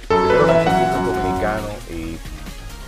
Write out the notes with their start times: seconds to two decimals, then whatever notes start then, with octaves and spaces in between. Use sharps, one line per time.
0.10 F#2 A4
0.30 B4
0.39 E3
0.49 E5
0.67 F#2 F#5
0.95 F#2
1.23 F#2